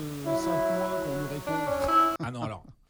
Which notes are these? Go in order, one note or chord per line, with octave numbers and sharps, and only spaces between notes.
F#3 E4
D4
C#4
E4